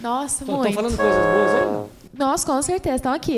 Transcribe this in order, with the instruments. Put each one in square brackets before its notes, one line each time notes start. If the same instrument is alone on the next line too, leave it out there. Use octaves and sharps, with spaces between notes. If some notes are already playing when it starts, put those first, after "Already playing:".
[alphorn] G#2 [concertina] C#5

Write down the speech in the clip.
Nossa, Estão muito. falando coisas boas aí, não? Nossa, com certeza, estão aqui.